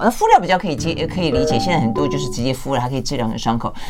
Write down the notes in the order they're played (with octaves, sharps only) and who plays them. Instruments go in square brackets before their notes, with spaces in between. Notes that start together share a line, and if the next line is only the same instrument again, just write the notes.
[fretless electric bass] E2 A2 D3
[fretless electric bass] B3 [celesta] A#4 D#5
[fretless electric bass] A#2 G#3 C#4 [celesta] G5
[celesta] F#4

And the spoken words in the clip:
那敷料比较可以接，可以理解。现在很多就是直接敷了，它可以治疗你的伤口。